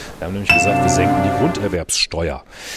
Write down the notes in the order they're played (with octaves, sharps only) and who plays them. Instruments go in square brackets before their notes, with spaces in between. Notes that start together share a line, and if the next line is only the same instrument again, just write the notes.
[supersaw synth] F#2 C3 D4 [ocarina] F5 [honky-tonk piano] E7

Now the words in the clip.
Wir haben nämlich gesagt, wir senken die Grunderwerbssteuer.